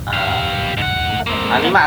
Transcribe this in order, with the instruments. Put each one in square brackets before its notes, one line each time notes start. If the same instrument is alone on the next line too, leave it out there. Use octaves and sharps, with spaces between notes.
[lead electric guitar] G4 F5
G#2 F#5
A#3 C4